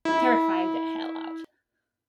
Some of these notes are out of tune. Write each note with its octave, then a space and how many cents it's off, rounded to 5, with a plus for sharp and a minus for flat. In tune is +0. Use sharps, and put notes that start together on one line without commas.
E4 -25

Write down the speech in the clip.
terrified the hell out.